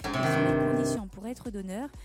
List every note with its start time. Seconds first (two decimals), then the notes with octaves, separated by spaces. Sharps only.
0.04 G#2
0.13 C3
0.23 D#3
0.32 G2